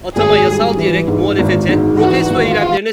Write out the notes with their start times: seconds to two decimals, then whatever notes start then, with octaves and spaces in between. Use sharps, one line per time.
0.16 G#1 G#4
0.47 G3
0.77 E3
1.07 G#2
1.39 G#1
1.69 G#2
1.99 E3 F#4
2.29 G#1
2.45 F4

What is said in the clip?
Atama yasal diyerek muhalefete, protesto eylemlerine